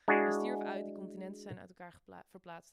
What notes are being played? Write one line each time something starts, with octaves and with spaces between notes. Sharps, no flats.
G#3 D4 E4 F#4 G#4